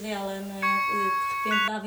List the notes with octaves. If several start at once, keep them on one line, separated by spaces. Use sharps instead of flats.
C#6 G#6 C#7
F#6 B6 F7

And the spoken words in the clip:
dela, não é? De repente dava